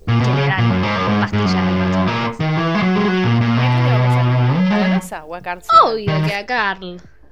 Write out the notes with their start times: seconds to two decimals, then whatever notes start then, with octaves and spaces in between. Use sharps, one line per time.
0.08 A#2
0.20 B2
0.33 C#3
0.58 A#2
0.70 F#2
0.83 G#2
0.96 F#2
1.08 G#2
1.33 G#2
1.45 F#2
2.07 A#2
2.40 D#3
2.57 E3
2.75 G#3
2.82 F#3
2.96 G#3
3.08 F#3
3.24 A#2
3.41 A#2
3.57 B2
4.57 F#3
4.70 G#3
4.82 F#3
6.07 D#3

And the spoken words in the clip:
que le dan pastillas a los astronautas. ¿Y a quién le vamos a creer? ¿A la NASA o a Carl Sagan? Obvio que a Carl.